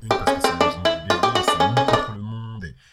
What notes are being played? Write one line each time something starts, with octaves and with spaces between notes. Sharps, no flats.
G4
C#4
C4
D4
E4
F4
G4
F#4
D4
C#4
C#4
D#4
D4